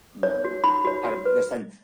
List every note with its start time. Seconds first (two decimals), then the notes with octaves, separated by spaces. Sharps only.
0.23 D#4 C#5
0.44 F#4 C#5
0.64 D#4 B5
0.85 F#4 C#5
1.04 F#4
1.25 B4